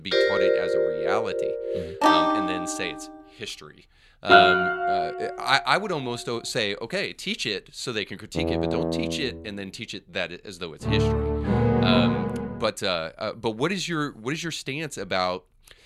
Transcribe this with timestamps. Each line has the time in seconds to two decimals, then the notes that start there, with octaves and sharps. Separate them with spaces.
0.11 F4 G4 A#4 C5 D5
2.01 D4 D#4 G4
4.29 F#4 F5 F6 F#6
8.36 E2
10.82 D2 A2 D3 A3
11.46 D2 A#2 F#3 G#3 A#3 B3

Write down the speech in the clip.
be taught it as a reality um, and then say it's history. Um, uh, I, I would almost say okay teach it so they can critique it but don't teach it and then teach it that as though it's history. Um, but uh, uh, but what is your what is your stance about